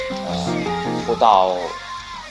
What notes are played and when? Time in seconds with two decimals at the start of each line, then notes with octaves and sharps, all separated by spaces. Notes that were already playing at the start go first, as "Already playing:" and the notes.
Already playing: C5
0.10 G3 C4
0.29 F2
0.46 C3 F3 A#3 D#4
0.66 F2 G#4
0.84 C3 F3 A#3 D#4
1.02 F2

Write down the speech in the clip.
呃不到。